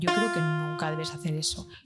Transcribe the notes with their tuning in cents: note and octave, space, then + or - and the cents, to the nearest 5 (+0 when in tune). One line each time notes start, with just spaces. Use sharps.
F4 +0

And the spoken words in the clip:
Yo creo que nunca debes hacer eso.